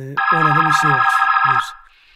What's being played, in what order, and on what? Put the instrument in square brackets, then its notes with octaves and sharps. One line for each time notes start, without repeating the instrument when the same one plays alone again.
[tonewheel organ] G5 A#5 C6 D#6 E6 G#6